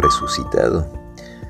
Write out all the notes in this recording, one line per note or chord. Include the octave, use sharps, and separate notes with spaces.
D6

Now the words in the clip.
resucitado,